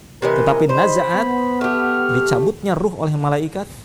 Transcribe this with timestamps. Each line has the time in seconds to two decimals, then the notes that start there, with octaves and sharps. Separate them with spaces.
0.22 C3 E3 A#4 D#5
0.69 G3 D#4 C5 B5
1.15 B3
1.61 A3 G4 F6